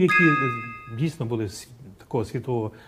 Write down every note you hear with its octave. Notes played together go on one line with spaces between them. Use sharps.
D#6 G#6 C7 D#7 E7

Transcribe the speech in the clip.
які е, дійсно були з такого світового